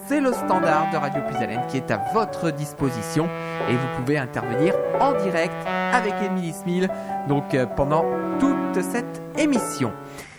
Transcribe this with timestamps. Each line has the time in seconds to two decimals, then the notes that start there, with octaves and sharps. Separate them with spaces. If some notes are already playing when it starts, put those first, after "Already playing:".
Already playing: G3
0.32 G3 A4
0.42 D4
0.52 E4
0.62 D5
0.73 G3 G5
0.94 F#5
1.14 A3 E5
1.26 E5
1.35 F#5
1.55 E3 F#5
1.97 D3 G5
2.06 F#5
2.17 F#5
2.28 C#5
2.38 C#5
2.78 E3
3.19 E3
3.60 A4
4.02 D3
4.42 G4
4.53 B4
4.63 C#5
4.73 D5
4.83 E3 C#5
4.94 A4
5.04 B4
5.14 D5
5.65 F#3 E5
6.06 F#3 F#5
6.47 G3
6.89 E5
7.09 G5
7.30 G3 F#5
7.50 E5
7.70 F#3 E5
7.81 D5
7.91 B4
8.02 F#4
8.12 E4
8.22 E4
8.33 D4
8.43 E4
8.53 C#4
8.94 E3
9.35 E3 D4
9.55 A4
9.76 C#3